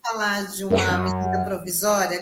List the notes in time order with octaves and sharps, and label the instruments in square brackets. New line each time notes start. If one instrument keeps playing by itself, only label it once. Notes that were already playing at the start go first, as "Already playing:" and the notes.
[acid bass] F#2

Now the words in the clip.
falar de uma medida provisória